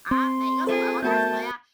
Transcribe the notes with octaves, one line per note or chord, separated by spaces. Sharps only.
C4 C6
F4 G#4 A4 C5
A3 B3 F#4 A#4 A5 G6